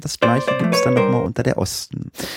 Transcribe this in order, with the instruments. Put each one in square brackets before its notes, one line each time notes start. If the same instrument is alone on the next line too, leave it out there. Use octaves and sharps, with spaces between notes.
[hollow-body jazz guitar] A#2 C5 D5
C5 D5
F3 A3
B4 C#5
G2 A#4 C5